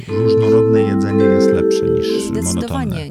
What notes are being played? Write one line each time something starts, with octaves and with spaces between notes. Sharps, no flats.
A3 C4 E4 A4
A4
A4
A3 C4 E4 A4
G3 C4 E4
G3 C4 E4 A4
G4 C5
A4
A3 E4 G4
A3 E4
A3 C4 E4
A3 C4 E4